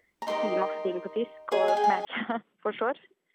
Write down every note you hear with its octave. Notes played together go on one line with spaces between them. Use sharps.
A#5
D#4 G4 A#4 D#5 C6
G#4 D#5 G#5
G#5
G5
G#5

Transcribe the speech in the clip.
de sier masse ting på tysk og, som jeg ikke forstår.